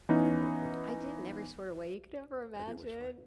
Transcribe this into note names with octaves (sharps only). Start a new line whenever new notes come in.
E3 B3 C#4 D#4